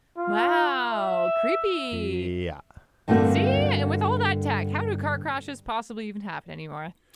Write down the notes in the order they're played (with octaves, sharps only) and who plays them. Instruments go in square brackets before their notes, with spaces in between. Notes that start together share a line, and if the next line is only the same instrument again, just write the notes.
[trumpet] F4
E5
[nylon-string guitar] G2 D3 A3 A#3 C4 F#4